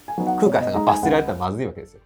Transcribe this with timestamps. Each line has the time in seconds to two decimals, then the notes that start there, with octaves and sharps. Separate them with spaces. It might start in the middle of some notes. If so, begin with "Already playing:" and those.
0.08 G#5
0.18 F#3 B3 D#4
0.27 F#5
0.46 B2 C#5
0.60 D#5
0.74 G#3 D#4 A#5
0.89 G#5
1.02 C#2 F#5